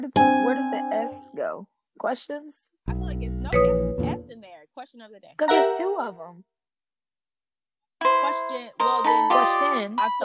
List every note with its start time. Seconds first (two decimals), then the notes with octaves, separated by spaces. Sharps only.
0.16 C4 D4 G#5
2.88 B1
3.53 A#1 E3 B4 C#5 D#6
3.98 E2 A#2 D3
5.48 G4 A#4 E5 F#5 A#5
8.01 E4 C5
8.80 A#4 C5 D#5
9.04 D#4 A4 B5
9.30 F4 G4 D5 D#5
9.98 B5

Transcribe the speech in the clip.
did this where does the S go? Questions? I feel like it's no it's S in there. Question of the day. Because there's two of them. Question. Well, then Questions I feel